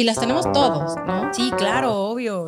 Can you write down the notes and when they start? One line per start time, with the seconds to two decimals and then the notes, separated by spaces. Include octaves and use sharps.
0.17 C3
0.30 C3
0.45 G2
0.61 E3
0.80 E3
0.97 D4
1.08 F#3
1.23 G4
1.40 F#4
1.52 F#3
1.74 C3